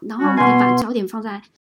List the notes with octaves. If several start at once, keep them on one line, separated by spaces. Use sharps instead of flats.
G3 C#4 F#4
B2 G#5 C6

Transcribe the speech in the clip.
然后你把焦点放在